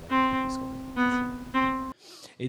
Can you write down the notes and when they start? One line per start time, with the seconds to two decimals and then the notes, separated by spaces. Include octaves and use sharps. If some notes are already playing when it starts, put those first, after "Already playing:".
0.10 C4
0.97 B3
1.54 C4